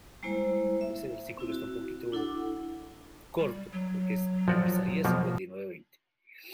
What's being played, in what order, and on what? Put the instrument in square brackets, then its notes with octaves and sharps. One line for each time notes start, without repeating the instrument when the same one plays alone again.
[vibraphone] G3 G#3 A#3 E4 C5
E5
C4 E4
F#4
D4 E4 A4 F#5 D6
[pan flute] G3
F#3
[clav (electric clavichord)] F3 F#4 D5
B2 F3 A#3